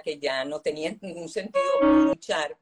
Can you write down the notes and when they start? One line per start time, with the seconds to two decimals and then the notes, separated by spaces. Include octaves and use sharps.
1.55 C#5
1.81 C#4 D#4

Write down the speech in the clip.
que ya no tenía ningún sentido luchar